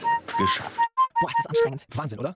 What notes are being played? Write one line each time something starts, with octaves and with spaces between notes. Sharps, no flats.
A#5
A#5
C6
A#5
C6
A#5
A#5
A#4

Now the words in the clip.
Geschafft. Boah, ist das anstrengend. Wahnsinn, oder?